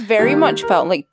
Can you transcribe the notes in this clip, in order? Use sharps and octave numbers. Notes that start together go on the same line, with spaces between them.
D#3 G3 A#3 G4
A#4